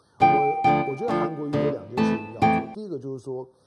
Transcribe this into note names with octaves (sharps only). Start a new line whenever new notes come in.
D2 D3 F3 G5
D2 D3 F3 G5
D2 D3 F3
D2 D3 F3
F2 E3 A3 A5
F2 E3 A3 G5